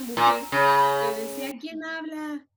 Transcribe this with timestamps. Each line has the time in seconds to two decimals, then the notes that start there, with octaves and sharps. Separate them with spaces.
0.17 A#2
0.52 C#3